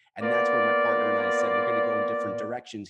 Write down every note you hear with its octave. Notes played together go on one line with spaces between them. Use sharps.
A#3 B3 F4 D5